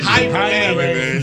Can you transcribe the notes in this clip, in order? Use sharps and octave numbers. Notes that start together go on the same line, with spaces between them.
G2 C4 E4 B4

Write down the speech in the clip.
Jaime, Jaime Bailey.